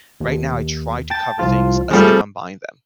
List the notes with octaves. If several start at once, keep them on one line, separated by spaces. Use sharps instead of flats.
D#2
G5 A5 A6
C2 F3 F4
F3 G3 A3 C4 G#4